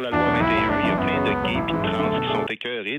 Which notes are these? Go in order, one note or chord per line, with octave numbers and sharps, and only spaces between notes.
E2 D4
B2 F#3
B1 E4
A2 F#3 A3
F#1 D4
F#2 E3
F#2 B3
C#3 F#3
C#2
B2 F#3
A1 E4
G#2 E3
F#2 A4
D3 A3
B2
A3 D4 G#4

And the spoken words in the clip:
la loi 21. Il y a plein de gays puis de trans qui sont écœurés